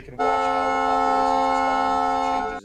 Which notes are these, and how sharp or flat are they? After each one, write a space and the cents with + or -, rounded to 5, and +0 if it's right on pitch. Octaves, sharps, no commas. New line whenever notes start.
C4 +30 A4 -10 F#5 -35